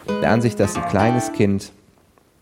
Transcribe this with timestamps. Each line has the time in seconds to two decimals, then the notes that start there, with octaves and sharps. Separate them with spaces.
0.08 G#3 B4
0.63 F3
0.75 G2 A#2 F3
0.99 A3 D4 E4 D5 G5